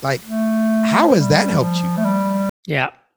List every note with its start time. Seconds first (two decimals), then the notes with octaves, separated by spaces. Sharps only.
0.25 A3
1.15 G3
1.60 F3
1.97 A3
2.05 G3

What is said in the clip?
Like, how has that helped you? Yeah,